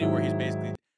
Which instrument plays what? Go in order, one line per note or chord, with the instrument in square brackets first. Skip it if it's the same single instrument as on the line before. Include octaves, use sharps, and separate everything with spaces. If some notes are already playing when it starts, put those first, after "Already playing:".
Already playing: [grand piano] G#2 D#3 F#3 E4